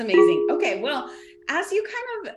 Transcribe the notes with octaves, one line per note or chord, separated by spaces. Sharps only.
F4 G#4